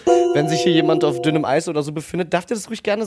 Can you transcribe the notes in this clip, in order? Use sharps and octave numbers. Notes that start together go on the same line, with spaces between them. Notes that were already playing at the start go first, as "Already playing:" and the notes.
F4 F#4 B4 F5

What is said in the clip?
wenn sich hier jemand auf dünnem Eis oder so befindet, darf der das ruhig gerne